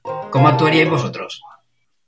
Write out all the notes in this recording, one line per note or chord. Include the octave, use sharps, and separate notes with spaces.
D#3 C5 A#5
G#3
E4 G#4 A4 C5 C#5 F5
G4 A#4 A5
C#3 F#3 A#3 C#4 D4 E5
G#2 F3 C#4 E4 C#5 D5